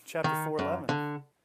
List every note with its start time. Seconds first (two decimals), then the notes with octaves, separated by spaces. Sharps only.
0.24 D#3
0.59 F#2
0.89 D3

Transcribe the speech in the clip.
chapter 4:11